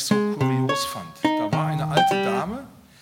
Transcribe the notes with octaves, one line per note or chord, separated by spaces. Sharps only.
G#3
C3
C#5
D#4
D#3
G5
G3